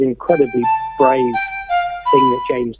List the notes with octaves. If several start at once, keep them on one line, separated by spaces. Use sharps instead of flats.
G5
A5
A5
G5
F5
B5